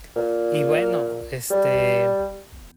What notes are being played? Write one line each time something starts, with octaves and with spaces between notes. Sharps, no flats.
A#2
G3